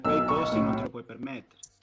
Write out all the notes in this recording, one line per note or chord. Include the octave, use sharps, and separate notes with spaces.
B1 E6
C#6
A2